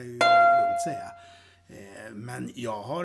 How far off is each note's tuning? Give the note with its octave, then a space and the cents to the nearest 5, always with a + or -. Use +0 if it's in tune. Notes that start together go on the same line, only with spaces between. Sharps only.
F5 -25